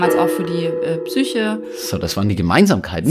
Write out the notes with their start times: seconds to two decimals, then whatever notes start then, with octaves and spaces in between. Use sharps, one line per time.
0.03 D#4 F4 F#4 A#4 B4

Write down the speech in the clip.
als auch für die äh, Psyche. So, das waren die Gemeinsamkeiten.